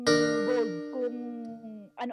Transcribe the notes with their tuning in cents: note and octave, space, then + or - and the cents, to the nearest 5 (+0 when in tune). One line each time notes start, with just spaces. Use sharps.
D4 +20 A#4 +0